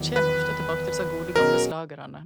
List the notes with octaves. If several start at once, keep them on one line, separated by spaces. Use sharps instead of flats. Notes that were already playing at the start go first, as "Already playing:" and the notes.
Already playing: E2 D#3 F#3 B3
B4
B2 F#3 C#4 G#4 A#4 D#5